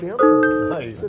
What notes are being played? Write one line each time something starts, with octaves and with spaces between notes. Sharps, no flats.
D#4 A4 C5 D#6
G6